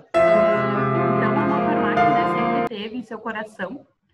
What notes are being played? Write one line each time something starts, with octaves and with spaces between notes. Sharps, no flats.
F3 E5
G#3
C3
C3
F3
G#3
F3
A#3
D#4
D3 F5
F3
A#3